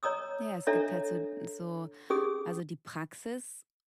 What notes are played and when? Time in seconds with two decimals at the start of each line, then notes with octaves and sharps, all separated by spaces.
0.03 C#5 D#5 A#5 D#6 E6
0.67 D4 A4 C#5 D#5 E5 A#5
2.10 C#4 G4 G#4 D#6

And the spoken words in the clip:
Ja, es gibt halt so, so also die Praxis